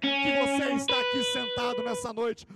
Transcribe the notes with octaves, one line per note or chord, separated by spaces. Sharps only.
C#4
B4